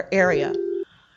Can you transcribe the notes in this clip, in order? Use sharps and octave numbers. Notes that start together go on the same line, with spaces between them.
G#4
F4 G4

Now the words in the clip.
area.